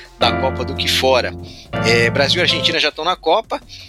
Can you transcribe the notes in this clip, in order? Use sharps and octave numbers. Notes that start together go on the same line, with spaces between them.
F2 E3 A3 E4 D5 F5
B1 A2 E3 A3 D5 F5
C5 E5